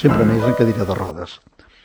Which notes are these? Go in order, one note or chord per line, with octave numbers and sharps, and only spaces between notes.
G#1 C#2 F3 E6
B4 D5 D#5